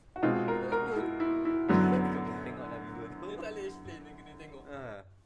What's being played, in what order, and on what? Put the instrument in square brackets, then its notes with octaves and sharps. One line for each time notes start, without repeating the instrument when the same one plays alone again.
[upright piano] F#4
B2 G#3 C4 F4
A#4
A#4
E4
E4
E4
F#2 D3 F#3 B3